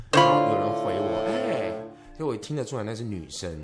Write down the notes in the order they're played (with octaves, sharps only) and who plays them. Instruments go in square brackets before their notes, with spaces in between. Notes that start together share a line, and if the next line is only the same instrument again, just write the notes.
[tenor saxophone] A2 [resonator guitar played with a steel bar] D3 F4 [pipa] C5 C#5 B5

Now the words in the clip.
然后有人回我，哎，所以我听得出来那是女生。